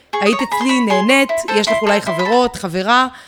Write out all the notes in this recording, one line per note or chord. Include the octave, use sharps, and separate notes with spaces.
G#4 C#6
D#6
C#5
A#5
G#4 B5
C6
C#5 B5
G#4 C6
C#5
E4
A4 C5
E4 C6
A4 C5
E4 C6
B5
A4 C5
A#5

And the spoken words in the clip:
היית אצלי, נהנית, יש לך אולי חברות, חברה,